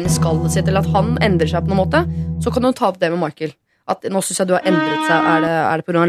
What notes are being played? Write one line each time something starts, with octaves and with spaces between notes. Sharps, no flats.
E2 D#3 F3 B3
D#4